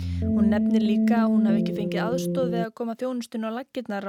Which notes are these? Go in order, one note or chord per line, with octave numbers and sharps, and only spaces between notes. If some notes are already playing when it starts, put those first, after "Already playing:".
Already playing: F2
A3
A3
A3
A3
F3
F3
F3
F3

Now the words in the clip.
Hún nefnir líka að hún hef ekki fengið aðstof við að koma þjónustun á laggirnar